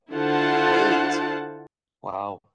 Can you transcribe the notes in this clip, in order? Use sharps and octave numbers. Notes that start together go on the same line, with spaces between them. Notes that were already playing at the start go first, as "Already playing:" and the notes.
D3 E4 F4 C5 F#5 A5